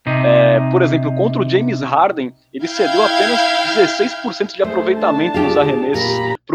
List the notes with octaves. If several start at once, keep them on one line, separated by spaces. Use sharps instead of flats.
C3 D#4
E4 F5 G5 F6 G6 G#6
A3 G#4 C5
D4 A5
F4 G4 G#4
A#2 G4 A#5 B5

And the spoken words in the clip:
É, por exemplo, contra o James Harden, ele cedeu apenas 16% de aproveitamento nos arremessos para